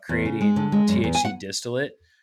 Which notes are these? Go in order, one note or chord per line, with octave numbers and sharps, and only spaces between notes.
E2
C#3
G#3
D3
G#3
F#2
E2
G#5
F#5